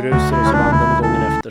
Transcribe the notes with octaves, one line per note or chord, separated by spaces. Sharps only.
D2 F#4
E4
C#3 E3 G#3 C#4
D4
D2 E4
C#3 E3 G#3 A4